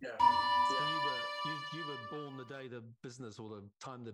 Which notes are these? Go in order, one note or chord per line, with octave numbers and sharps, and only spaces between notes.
D5 B5